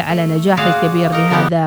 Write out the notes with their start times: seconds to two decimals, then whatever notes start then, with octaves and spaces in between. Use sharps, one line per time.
0.09 A3
0.57 F4 F#4 G#4 D5 F5
1.12 D#4 A#4
1.30 D3 B3 D4 D#4 G4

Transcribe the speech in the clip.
على نجاح الكبير لهذا